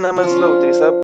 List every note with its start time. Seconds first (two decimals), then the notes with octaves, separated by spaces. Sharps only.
0.17 F3
0.23 F4
0.30 C#4
0.37 D4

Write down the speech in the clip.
nada más lo utilizaba